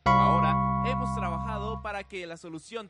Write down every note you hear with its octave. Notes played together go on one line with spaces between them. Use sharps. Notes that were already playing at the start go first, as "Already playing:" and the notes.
C2 F5 B5 C#6